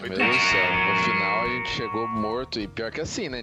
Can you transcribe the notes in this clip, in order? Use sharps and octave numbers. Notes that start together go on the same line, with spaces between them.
F#4 A#4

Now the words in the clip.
foi Meu tenso. Deus do céu. No final a gente chegou morto e pior que assim, né?